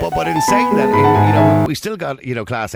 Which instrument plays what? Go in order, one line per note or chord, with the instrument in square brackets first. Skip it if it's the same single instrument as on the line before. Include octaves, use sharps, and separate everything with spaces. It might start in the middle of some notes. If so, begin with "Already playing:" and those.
[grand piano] F#5
G#5
A5
B3 G#5 B5
G#3
A5
G#2 B5
F#5 A5
G#2 G#5
A5
D#3 E5 G#5